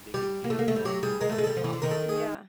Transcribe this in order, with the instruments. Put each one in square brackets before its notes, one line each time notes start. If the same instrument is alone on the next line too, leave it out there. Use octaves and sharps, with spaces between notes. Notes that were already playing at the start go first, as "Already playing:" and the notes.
[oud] G3 [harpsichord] G4
[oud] A#3
A3
A#3
A3
G3
[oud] F#3 [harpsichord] G4
[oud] G3 [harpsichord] G#4
[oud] G#3 [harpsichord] A#4
[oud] A3
[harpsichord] A4
[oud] G#3
[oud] G3 [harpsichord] A4
[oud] F3
E3
D3
[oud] D#3 [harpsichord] A#4
[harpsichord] A4
G#4